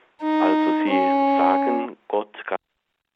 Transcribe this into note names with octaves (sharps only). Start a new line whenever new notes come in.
D#4
C#4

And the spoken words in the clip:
Also sie sagen Gott ganz